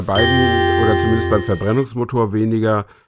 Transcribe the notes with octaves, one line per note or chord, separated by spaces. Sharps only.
F2 F4 G4 A#6 G7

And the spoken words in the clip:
beiden oder zumindest beim Verbrennungsmotor weniger